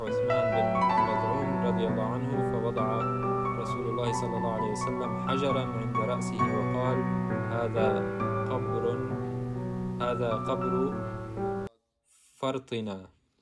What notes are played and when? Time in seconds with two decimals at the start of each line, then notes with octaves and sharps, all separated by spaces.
0.07 A2 B4
0.30 E5
0.52 F#3 G5
0.75 C#6
0.81 B5
0.89 A5
0.97 A2 B5
1.42 F#3
1.87 B2
2.32 G3
2.77 B2 D6
3.01 E6
3.23 G3 D6
3.45 C#6
3.68 B2 C#6
3.91 C#6
4.07 A5
4.13 F#3 B5
4.37 A5
4.58 B2 B5
4.81 C#6
5.04 F#3 D6
5.27 E6
5.49 B2 C#6
5.95 F#3 C#6
6.39 B2 C#6
6.84 F#3
7.30 A2
7.75 E3 G3
8.20 A2 D6
8.66 E3 G3
9.10 B2
9.55 F#3
10.01 B2 E6
10.31 D6
10.46 F#3
10.61 E6
10.92 A2
11.37 G3